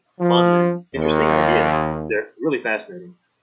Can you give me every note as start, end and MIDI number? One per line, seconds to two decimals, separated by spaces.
0.20 0.74 53
0.96 2.11 39